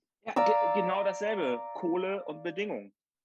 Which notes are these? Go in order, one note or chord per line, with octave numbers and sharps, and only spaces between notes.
D5 F5 A#5 E6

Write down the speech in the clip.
Ja, genau dasselbe. Kohle und Bedingungen.